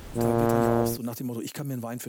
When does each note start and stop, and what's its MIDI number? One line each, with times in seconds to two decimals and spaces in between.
0.16 0.95 46